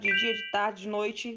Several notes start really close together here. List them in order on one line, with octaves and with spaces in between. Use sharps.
D7 B6 G6 F7 F#7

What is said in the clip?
de dia, de tarde, de noite.